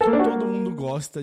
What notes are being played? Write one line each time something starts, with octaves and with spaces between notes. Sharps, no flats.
A4
A#3
D4
F#4
A#3